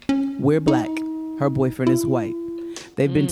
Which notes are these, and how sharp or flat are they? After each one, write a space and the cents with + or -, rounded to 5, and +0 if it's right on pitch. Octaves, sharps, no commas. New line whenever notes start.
C#4 -5
D#4 +35
E4 +40